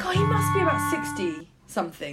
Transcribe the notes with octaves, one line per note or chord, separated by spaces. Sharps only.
G2 C#3 E3 D4 C#6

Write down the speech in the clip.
God, he must be about sixty something.